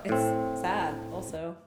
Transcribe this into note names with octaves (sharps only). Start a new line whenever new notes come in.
A2 C4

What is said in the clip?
it's sad also.